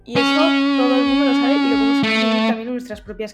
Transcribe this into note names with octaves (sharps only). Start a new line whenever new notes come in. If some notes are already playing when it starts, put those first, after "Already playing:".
C#4
A3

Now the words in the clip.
Y eso todo el mundo lo sabe y lo podemos vivir también en nuestras propias